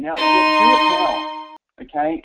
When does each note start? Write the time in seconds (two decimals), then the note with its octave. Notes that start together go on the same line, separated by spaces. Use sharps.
0.16 D#4 C6